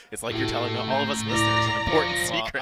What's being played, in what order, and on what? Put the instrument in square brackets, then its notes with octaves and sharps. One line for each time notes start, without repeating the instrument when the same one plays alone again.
[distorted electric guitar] A2 [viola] A3 [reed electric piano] E4 F#4 G4
[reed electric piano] C#3 A#5 G6
[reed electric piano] C#2 E4 [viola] D5 A#5 [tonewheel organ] A#6
[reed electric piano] E2 F4 C5 [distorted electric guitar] F3 C#5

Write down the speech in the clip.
It's like you're telling all of us listeners an important Well, secret.